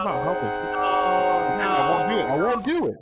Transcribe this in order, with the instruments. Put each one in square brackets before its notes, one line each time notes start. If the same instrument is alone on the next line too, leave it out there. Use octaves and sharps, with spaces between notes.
[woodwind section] C4 D#4 G#4 C5 F#5